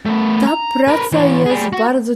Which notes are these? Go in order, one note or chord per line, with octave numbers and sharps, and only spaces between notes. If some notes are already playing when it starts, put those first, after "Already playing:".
A3 B3
A#5
A#4 B4
E3 C#5
G3 G#4
F#4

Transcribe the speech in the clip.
Ta praca jest bardzo